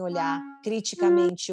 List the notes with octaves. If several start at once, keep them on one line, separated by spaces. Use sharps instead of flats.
C#4
F4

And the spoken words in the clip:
olhar criticamente